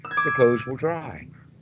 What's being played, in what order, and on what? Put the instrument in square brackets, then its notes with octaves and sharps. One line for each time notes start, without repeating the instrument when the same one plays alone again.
[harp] E6
G#6
D6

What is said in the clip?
the clothes will dry.